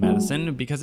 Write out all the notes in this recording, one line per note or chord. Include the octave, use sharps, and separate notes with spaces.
F#3 G#3